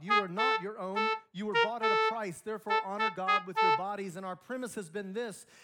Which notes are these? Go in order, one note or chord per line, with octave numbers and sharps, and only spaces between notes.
G#4
A4
A4
A#4
A4
A4
A4
G#4
A4